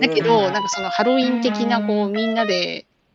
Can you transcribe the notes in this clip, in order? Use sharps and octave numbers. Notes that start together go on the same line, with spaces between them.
E3
C#3
B5
F5
A#3
G#3
E5
D#5